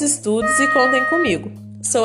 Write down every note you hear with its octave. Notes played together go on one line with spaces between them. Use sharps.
D#5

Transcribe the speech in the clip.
estudos e contem comigo. Sou